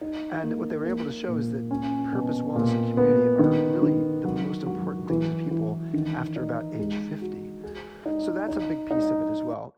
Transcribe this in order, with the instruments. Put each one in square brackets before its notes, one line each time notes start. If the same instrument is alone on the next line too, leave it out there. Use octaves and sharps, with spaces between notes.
[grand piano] D#4
A#3
A#3
A#2
C#4
B2
A#2
B3
D#3
D#3
F#3
F#3
E3
E3
D#3
D#4
G#3
F#4
G#4
D#4
D#4
D#4